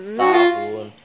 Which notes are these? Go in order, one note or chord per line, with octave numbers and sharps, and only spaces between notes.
F#4
F4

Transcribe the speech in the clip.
tahun.